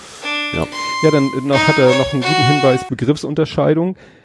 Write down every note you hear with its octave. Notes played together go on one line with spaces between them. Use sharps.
D4
C6
D#4
C#5
F#4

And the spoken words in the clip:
Ja. Ja, dann noch, hat er noch einen guten Hinweis, Begriffsunterscheidung.